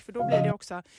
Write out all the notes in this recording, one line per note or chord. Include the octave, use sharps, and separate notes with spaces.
C#3 F3 F5
D#5